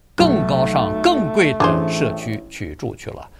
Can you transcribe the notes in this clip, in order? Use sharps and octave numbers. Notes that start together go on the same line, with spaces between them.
B1 A3
A1 D4 G#4 C5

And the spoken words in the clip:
更高尚、更贵的社区去住去了。